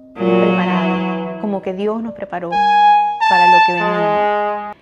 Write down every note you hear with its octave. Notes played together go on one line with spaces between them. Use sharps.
A#2 F#3
E3
G#5
A5
G#3